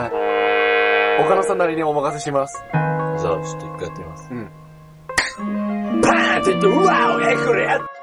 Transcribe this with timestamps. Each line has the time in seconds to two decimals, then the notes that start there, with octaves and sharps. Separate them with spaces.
0.11 G#2 A#4
2.73 D#3 C4 B4 G#5
5.37 G#3 D#5
5.90 A#3 E4 D5
6.44 F3 B3
6.97 D3 E3 A#4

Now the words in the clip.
はい。岡野さんなりにお任せします。じゃあ、ちょっと一回やってみます。うん。パーンって言って、うわおエクレア